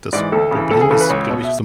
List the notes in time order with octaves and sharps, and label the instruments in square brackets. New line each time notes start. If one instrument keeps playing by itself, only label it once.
[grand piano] G#2 E3 D5
D2 A4
C#3 E3
D2 A4
G#4
C#3 E3 A4
B4
C#2 C#5
B2
E5